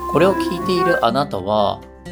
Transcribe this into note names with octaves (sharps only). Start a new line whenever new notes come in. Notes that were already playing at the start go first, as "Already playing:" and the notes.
Already playing: F4
A2 E3 A3 D4
E4
F4
C3 F3 A3 D4 F#4
F#4
C5